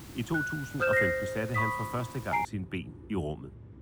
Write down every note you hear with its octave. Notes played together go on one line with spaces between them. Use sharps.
F#6
C5 D#6 F6 G6 E7
A#6 C7
B5 C#6 D#6 B6
G#5 A#5 C7 D7